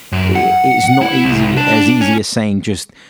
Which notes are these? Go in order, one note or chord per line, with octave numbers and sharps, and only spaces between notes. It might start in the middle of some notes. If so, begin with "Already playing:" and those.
F#2
F#5
E4
C2
D4
C#4